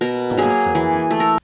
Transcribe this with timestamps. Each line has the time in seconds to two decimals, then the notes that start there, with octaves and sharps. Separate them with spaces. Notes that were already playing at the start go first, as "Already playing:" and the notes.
0.01 B2 A#4
0.37 F#3 A#3 G#4
0.75 E3 G#4
1.11 A3 A4
1.20 A#4